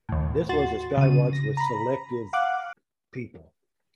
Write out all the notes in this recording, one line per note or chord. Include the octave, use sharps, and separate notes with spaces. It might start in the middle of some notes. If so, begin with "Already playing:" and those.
D#2 A2
F#4 C6 A6
C#3 D#7
A#6
A#5 B5
F5 F#5 D6 F#6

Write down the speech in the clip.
This was a skywatch with selective people